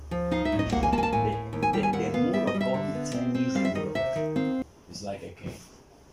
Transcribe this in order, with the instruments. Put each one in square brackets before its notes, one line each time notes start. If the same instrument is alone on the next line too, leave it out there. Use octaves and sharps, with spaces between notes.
[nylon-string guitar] F3
D#4 F5
E5
A2
D#5
A#3 F#5
G#5
A#3 A5
G#5
A5
A2 G#5
A2
D#2
G#5
G3 G5
G#5
D#2 F#5
B3 F5
G3 E5
D#5
G3
E5
D3
B3
C4
C4
G3 F5
E5
D#3 D#5
C3 E5
D#3
C4 F5